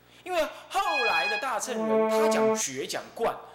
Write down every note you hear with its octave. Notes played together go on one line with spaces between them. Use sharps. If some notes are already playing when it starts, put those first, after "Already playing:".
G#5
A3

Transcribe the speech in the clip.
因为后来的大乘人，他讲觉讲观，